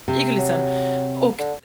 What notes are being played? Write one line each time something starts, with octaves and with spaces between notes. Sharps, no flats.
C3
F#3
D3